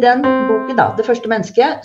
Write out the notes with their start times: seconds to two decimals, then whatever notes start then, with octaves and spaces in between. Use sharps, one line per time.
0.24 C4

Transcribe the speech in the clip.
den boken, da, 'Det første mennesket',